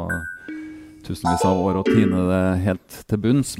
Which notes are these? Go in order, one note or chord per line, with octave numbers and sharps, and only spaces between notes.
F#6 G6
D#4
F5 F#5 A5 B5 E6 F#6
A#4 B4 C#5 A5
A3 B3 C#4 F#4 G4 A4